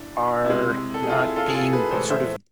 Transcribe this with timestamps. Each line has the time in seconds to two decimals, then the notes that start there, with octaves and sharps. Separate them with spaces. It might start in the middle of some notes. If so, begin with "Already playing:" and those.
Already playing: D4 E4
0.44 C3 E4
0.50 G#3
0.94 A4
1.03 G#4
1.10 F4
1.18 E4
1.36 F4 A4
1.48 G#4
1.54 F4 A4
1.73 G#4 B4
1.91 A2 E3 G#3 A4 C5
2.09 C5 E5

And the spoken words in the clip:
are not being sort of